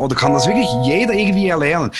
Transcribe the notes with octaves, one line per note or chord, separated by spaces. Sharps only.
B4 E5 F#5 A#5